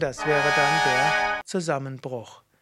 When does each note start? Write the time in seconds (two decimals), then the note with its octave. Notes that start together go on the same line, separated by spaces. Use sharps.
0.19 G#3 D4 D#5 F#5 G#5 A#5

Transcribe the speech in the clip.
das wäre dann der Zusammenbruch.